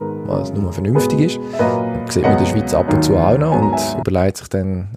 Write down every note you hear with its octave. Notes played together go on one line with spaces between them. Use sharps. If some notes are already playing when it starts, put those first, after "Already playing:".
Already playing: G#2 D#3 G#3 B3 A#4 B4
F#2 C#3 G#3
B2 G#3 B3 G#4 B4
E5
A#2 F#3 A#3 B4 D#5
C#2 B2 F#3 B3 D#5 F#5
D#2 D#3 F#3
G#2 F#3 B3 G#5
A#5
E5 G#5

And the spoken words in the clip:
was nur vernünftig ist. Ähm, sieht man in der Schweiz ab und zu auch noch und überlegt sich dann,